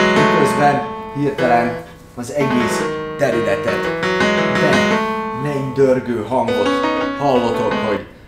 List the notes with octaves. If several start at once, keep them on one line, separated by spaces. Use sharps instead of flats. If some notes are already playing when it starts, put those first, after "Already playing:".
Already playing: E3 F#3 G#3
A3
E3
A3
G#3
F#3
E3
D#3
D#3
F#3
E3
F#3
G#3
E3
F#3
G#3
A3
B3
C#4
D#4
B3
C#4
B3
A3
G#3